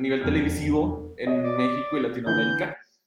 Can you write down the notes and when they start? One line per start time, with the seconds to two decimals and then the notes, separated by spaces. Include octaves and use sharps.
0.21 E1 F2 F6
1.27 C#5 D#5
1.44 D5
2.26 D3 E3 G6